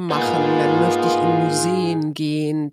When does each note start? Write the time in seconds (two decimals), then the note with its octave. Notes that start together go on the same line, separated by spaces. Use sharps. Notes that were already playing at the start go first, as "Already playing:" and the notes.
0.10 A#3 B3 D#4 F4 G#4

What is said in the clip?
machen, dann möchte ich in Museen gehen,